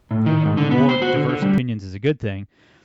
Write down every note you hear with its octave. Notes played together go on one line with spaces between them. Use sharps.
A2
D#3
G#2
D3
B3
C5
F#4
D3
D3
G3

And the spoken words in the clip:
you know, more diverse opinions is a good thing.